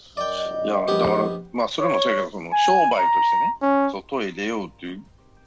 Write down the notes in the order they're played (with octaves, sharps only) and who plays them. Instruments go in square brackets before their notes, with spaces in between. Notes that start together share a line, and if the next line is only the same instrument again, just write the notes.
[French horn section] F#2 D#5 [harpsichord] D5 G5
[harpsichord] A#1 B3 G4
[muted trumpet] C#5
G#5
A#5
C#4